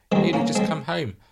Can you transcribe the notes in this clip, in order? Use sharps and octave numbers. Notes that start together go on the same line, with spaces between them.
D#2 D#3 G#3 C4
A#3 C#4
G#3 C4